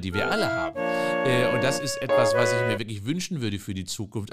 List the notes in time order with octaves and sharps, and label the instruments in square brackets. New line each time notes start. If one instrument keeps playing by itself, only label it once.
[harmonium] C3 B3 A4 [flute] F6
[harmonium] E4 E5 F5
[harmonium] F3 A#3 D4 [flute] C#5
[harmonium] D#4 G#4 F5 [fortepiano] C#5
[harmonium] F#4 D#5 [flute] B4